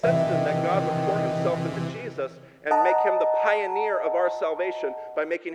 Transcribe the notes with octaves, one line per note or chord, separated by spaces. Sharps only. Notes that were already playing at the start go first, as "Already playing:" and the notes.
C3 D#3 E3 E5
D#5 F#5 A5 A#5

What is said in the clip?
sense then that God would pour himself into Jesus and make him the pioneer of our salvation by making